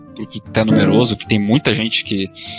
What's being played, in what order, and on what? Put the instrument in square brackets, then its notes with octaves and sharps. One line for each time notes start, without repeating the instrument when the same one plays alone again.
[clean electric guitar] D#3 A3 C#4 E4